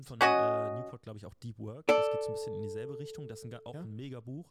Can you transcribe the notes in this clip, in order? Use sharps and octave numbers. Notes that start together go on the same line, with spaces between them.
C#4 F#4 D#5
A4 D5